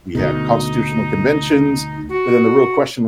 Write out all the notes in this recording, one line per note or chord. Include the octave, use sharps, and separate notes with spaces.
D2 B2 D#4
F#4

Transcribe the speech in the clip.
we had constitutional conventions, but then the real question